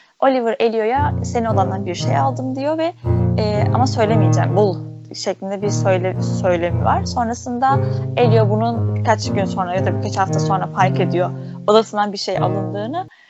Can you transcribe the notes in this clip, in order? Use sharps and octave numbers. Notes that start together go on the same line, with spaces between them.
F2 A#2
G#2 C3
A#2 D#3
F2 A#2
G#2 C3
A#2 D#3
A#2 D#3
F2 A#2
F2 A#2
G#2 C3
A#2 D#3
G#2
F2 A#2
G#2 C3
A#2 D#3
C3 F3
A#2 D#3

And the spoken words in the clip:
Oliver Elio'ya senin olandan bir şey aldım diyor ve e, ama söylemeyeceğim bul şeklinde bir söyle, söylemi var. Sonrasında Elio bunun birkaç gün sonra ya da birkaç hafta sonra fark ediyor odasından bir şey alındığını